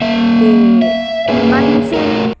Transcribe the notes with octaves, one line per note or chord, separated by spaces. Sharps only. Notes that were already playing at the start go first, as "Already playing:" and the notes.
A#3 E5
E5
A#3 C#4 G#4 B4
A3 F#4 A#4